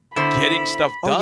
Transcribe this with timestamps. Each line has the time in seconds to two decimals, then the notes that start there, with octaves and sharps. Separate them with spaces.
0.16 D3 B3 E4 C5 B5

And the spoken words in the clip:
getting stuff oh, done.